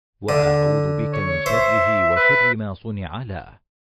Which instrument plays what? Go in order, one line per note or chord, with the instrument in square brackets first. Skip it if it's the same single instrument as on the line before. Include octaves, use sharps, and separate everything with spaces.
[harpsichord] D3
[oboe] C#5
[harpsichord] C5 [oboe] E5
[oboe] B4